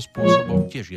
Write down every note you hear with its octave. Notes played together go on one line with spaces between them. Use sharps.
A#2 F3 G#3 C#5
F2 D#3 F#3